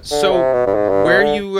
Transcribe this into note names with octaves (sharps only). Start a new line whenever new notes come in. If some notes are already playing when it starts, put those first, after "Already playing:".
D3
C3
B2
G2
G#2
G2
B2
D3